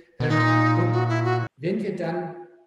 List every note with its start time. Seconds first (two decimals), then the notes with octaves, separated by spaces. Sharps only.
0.20 B2
0.29 A#2 D#4
0.93 F#4
1.09 E4
1.24 F#4